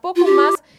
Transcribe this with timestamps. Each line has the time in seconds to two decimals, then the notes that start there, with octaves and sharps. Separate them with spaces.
0.16 F4
0.25 G4